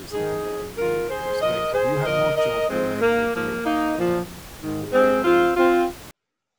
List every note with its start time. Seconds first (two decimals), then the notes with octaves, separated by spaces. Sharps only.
0.13 G#2 D#3 D#4 G#4
0.77 G#2 D#3 F4 A#4
1.08 G#4 C5
1.42 A#2 F3 A#4 D#5
1.73 G#4 C5
2.05 A#2 F3 A#4 D#5
2.36 A#4 D#5
2.69 G#2 F3 G#3 C4
3.01 A#3
3.33 G#2 F3 A#3
3.65 A#3 D#4
3.97 A#2 F3
4.60 G#2 D#3
4.92 G#3 C4
5.24 G#2 F3 C4 F4
5.57 C4 F4